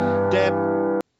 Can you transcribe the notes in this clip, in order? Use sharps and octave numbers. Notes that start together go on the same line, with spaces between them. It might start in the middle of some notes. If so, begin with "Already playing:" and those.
Already playing: G2 E3 B3